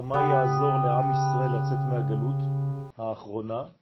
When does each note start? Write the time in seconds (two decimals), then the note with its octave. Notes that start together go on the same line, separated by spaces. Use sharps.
0.14 C#3 B3 G4 B4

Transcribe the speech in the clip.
מה יעזור לעם ישראל לצאת מהגלות האחרונה,